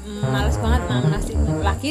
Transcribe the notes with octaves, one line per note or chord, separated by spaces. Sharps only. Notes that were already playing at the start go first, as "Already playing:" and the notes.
C3
C#2
G#2
D2
F3
B2
D#3
D#1
D2
D#3
D#2